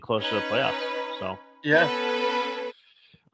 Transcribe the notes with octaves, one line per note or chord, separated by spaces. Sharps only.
C#4 D#4 B4
B3 C#4 A4 B4